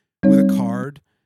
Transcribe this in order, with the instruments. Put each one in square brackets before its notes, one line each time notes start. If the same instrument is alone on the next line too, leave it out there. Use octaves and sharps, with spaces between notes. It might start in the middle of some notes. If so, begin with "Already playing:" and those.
[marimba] G3 C4 D#4 C#5